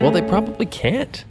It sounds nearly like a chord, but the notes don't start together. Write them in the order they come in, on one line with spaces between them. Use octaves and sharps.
A3 C#4 G#4